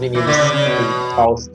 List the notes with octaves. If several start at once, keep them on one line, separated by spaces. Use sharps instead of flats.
E3
D3
C#3
C#3
B2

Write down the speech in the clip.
meninos, o Fausto